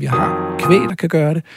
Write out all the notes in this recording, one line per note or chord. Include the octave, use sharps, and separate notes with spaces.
F2 D#3 F#3 D#6
A#2 F3 D#6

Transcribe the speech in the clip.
Vi har kvæg, der kan gøre det.